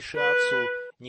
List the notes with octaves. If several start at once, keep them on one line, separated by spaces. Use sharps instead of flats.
B4